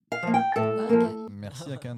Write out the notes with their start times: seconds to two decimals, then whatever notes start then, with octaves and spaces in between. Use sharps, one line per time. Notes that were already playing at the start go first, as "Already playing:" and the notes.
0.12 F5
0.23 F3 A#3
0.34 G5
0.56 A2 A4
0.89 F3 A#3